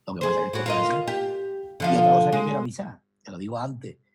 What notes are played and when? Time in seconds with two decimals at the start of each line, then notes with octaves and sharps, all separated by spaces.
0.21 G#4 C5
0.53 A2 F#4
0.66 F4 A#4 D#5
1.08 G4
1.80 D3 F3 F5
2.32 G#3